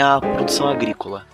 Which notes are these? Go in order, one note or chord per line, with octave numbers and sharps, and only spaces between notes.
G2 D3 G#3 C4 G4
F4
D#4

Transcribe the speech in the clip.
a produção agrícola.